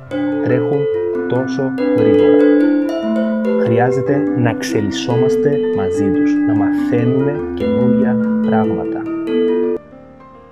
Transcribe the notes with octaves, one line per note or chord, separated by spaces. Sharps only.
D4 C5
A4
A4
A4
F4
C4
C4
C4
D4 B4
D4 A4
A4
D4 B4
D4 C5
E4 C5
E4
E5
A3
C5
A3
G4 B4
G4
G4
D4
C4
C4
E4
C4
B3 A4
B3
A4
A4
D4
D4
D4
D4
C4
A4
F4
C4
A3 B4
A3
A3
A3
A4
E4
E4
E4
B3 A4
F4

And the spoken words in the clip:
τρέχουν τόσο γρήγορα. Χρειάζεται να εξελισσόμαστε μαζί τους, να μαθαίνουμε καινούρια πράγματα.